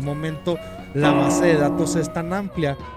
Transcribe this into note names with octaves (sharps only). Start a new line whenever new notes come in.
E3 F3 D4 C#5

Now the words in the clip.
momento la base de datos es tan amplia